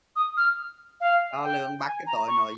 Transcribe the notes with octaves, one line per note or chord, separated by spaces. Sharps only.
D#6
F6
F5
G5
G#5
A#5
C#6